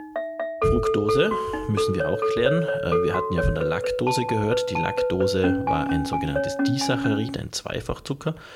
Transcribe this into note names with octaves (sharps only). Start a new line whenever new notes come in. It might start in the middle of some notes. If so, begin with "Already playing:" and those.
Already playing: D#4
E5
E5
A4
A4
A4
F#4
D#4
A4
C#5
A4
C#5
C#5
A4
F#4
C#5
B4
B4
A5
A5
B4
A5
B4
B4
C#4
G#5
C#4
G#5
C#5
C#4
G#5
C#4